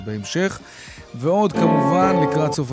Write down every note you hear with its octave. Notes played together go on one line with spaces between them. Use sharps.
F3 G3 A3 C#4
F2 D3 A4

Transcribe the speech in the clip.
בהמשך. ועוד כמובן, לקראת סוף